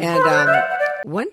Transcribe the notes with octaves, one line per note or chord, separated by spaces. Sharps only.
C5 C6
B4 E6
C5
D5 F#6
E5 G6
F#5
F#5
D5